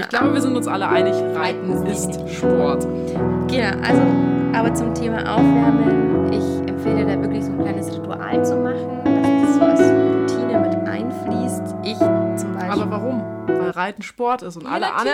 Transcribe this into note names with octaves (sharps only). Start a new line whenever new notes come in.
A2 E3 D4
F#4
A2 E3 E4
E2 D3 F#3
E2 D3 F#3 B3
E2 B2 F#3
E2 B2 F#3 C#4
E2 C#3 E3
E2 C#3 E3 C#4
D4
F#4
F#2 C#3 E3
F#2 C#3 E3 A4
G#2 E3
G#2 E3 B3
A2 E3 C#4
C#4
D4
E4
A2 E3 F#4
G#2 F#3 E4
G#2 F#3
A2 F#3 E4
A2 F#3
E3 F#4